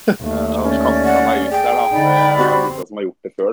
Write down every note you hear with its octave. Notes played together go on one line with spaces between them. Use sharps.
D#2 A3
C#4 D5
F#5
G#4 G5
D3 D#4 D5 B5
C4 F#4 G4